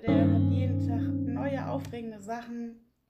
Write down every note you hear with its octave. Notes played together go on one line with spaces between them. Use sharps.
G2 A#2 D#3 C4 C#4